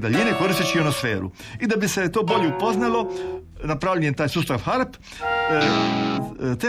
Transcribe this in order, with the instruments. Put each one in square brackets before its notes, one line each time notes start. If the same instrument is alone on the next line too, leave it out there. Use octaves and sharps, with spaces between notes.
[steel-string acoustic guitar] E4 E5 F#5 [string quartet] C#5 [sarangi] D5
[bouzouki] B2 F3 F#3 A#5
[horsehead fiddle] A#4 F5 [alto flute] G5
[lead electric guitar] F#2 [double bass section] B2 G#3 [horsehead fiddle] E4